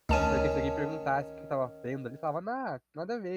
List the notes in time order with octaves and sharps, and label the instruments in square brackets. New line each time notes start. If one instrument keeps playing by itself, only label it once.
[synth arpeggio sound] D2 A5 D#7 [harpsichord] D#3 C#4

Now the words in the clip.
Porque se alguém perguntasse o que tava vendo, ele falava, nah, nada a ver, a